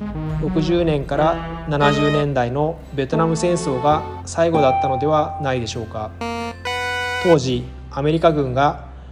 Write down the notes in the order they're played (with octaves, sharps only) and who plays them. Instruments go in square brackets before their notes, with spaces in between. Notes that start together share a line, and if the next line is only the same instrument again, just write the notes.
[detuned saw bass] G#3
D#3
F#3
D#2
[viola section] E3
G#3 A4 D#5
[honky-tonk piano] A3 [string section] F#4 A4
[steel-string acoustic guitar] G5
[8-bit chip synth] A#3
B4 F#5